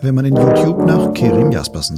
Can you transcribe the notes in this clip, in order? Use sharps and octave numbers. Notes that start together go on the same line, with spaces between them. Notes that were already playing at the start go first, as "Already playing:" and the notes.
D#3 G3 B3 D#4 G#4
F#2 D3 F#3 A3 D4
A2 F3 A#3